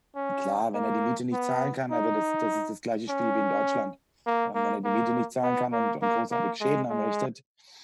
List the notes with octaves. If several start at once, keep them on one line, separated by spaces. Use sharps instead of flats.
C#4
A#3
B3
D#4
C#4
A#3
A#3
A#3
B3
A#3
A#3
A#3
G#3
G#3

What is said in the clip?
Klar, wenn er die Miete nicht zahlen kann, aber das, das ist das gleiche Spiel wie in Deutschland. Ähm, wenn er die Miete nicht zahlen kann und, und großartig Schäden anrichtet,